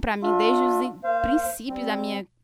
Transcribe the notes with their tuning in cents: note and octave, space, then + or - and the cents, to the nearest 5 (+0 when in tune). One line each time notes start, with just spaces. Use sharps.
D4 +0 F4 +35 E5 +0
A#3 +0 C5 +0 F5 -30
G3 +0 C4 +5